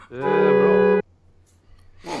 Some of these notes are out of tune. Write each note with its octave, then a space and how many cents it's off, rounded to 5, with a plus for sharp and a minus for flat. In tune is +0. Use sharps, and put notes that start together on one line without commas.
F#3 +45 G#4 +0 B4 +0